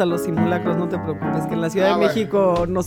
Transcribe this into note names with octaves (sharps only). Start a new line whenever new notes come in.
G#3 C#4 E4 G#4
G#2
E3 A3 D4 G4
G2
D#3 F#3 A3 C#4
A3
C4 F4
C#3
E3
G#3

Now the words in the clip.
a los simulacros. No te preocupes. Que en la Ciudad Ah, de bueno. México nos